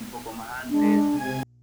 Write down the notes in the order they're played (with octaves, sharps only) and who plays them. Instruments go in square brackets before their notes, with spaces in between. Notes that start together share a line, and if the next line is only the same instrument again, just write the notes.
[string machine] G#3 [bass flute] D4
[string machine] C3 G#5 G#6